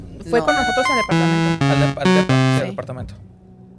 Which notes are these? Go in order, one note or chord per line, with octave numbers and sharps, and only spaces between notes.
F#5
C6
E3
C#3
F#3
C3